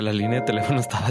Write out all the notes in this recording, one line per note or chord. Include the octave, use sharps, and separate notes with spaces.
C#2 A2 G3 A3 D#4 F5